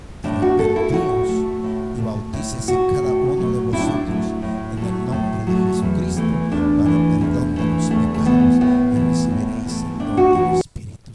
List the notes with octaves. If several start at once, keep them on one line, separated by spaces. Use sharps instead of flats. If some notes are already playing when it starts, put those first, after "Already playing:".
A2 D4
F#4
A3 A4
E4
A2 F#4
A3
A2
A3
A2 E4
A3 F#4
A2
F#3 A3
A2 E4
D4
E4
F#3 A3
A2
F#3 A3
A2
F#3 A3
E2
E3 A3
E2 D4
E3 A3
E2
E3 A3
E2 A3
A3
E3 A3 B3
A2 B3
E3 A3
A2
E3 A3
A2 D4
F#4
E3 A3 F#4